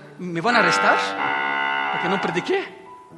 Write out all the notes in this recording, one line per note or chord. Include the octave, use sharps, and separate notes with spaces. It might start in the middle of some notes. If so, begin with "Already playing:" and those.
G2
C#2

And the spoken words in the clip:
me van a arrestar porque não prediquei.